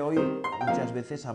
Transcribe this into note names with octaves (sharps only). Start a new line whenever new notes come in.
C3 D#3 G3 C5
C6
A#5
G5
C3 F3 A#3 F5